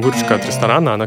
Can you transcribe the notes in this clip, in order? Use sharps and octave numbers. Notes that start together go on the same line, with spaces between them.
B3
A#2
A#3
G2
C3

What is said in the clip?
выручка от ресторана, она